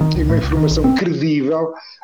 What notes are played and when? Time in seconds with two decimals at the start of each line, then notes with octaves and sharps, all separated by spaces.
0.01 D#3
0.15 C#2
0.30 A2
0.43 C#2
0.57 D#3
0.71 A#1
0.84 C4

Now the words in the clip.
e, uma informação credível,